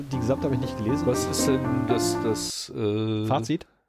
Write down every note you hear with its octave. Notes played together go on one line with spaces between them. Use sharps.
F2 D4
D4
C3
C4
F2 D4
D#4 G4
F2
C4 D#4
A2 D4
D4 F4
F3
D4